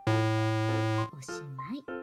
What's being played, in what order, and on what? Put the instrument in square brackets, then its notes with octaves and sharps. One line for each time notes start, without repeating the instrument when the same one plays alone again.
[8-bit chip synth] A2